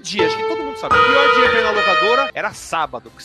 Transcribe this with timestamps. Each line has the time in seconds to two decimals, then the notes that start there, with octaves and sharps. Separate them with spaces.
0.19 A4
0.91 A#4 B4 D#6 F6
1.45 A6
1.75 D#5